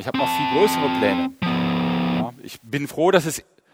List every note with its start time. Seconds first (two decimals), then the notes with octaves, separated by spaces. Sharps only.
0.15 C4 A5
1.42 F3 B3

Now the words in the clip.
Ich habe noch viel größere Pläne. Ja, ich bin froh, dass es